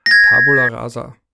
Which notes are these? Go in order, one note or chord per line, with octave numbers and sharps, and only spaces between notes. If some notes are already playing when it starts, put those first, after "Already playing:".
A#6
G#6